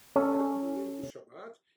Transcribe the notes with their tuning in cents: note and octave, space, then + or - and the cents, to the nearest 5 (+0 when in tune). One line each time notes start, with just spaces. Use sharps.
C#4 +0 A4 +0 C#5 +0